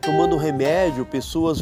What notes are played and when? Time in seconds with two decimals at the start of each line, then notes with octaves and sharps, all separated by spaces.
0.03 G4
0.65 D#4